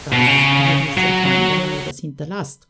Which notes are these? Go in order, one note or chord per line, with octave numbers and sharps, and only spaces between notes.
B2
C#3
F#3
F#3